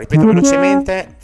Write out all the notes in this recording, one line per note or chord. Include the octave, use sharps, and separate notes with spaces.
D#3
A3
F3
C#4